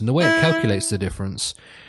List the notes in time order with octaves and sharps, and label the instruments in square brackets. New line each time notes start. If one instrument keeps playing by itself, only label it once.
[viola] E4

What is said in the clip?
And the way it calculates the difference